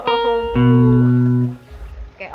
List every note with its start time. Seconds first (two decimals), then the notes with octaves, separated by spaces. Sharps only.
0.07 A#4
0.55 B2